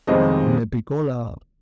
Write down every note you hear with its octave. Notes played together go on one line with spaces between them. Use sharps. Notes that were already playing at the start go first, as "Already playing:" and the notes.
G1 F2 C3 D#3 G#3 D#5